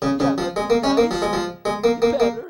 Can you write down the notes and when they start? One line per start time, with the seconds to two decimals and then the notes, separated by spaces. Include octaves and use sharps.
0.02 C#3
0.20 C#3
0.38 F3
0.56 G#3
0.70 A#3
0.84 C#4
0.97 A#3
1.11 F3
1.22 G#3
1.33 F3
1.65 G#3
1.84 A#3
2.02 A#3
2.20 A#3